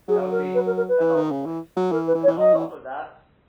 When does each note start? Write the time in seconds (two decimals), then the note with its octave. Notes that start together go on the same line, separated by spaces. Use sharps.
0.08 F#3 G#4
0.31 A#4
0.54 B4
0.66 A#4
0.76 A#4
0.88 B4
1.00 E3
1.15 D#3
1.31 C#3
1.46 E3
1.76 F#3
1.92 E3 A#4
2.07 B4
2.15 E3
2.23 C#5
2.28 E3
2.38 F#3 D#5
2.53 E3